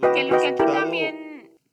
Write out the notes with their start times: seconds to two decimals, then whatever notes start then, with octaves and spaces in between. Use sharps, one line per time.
0.03 F#4 B4 D#5 G5
0.31 F#4 B4 D#5 G5
0.59 E4 G4 A#4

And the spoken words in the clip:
que lo que aquí también